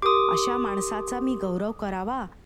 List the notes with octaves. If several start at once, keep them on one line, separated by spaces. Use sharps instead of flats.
G4 A#4 C6 D6 D#6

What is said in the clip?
अशा माणसाचा मी गौरव करावा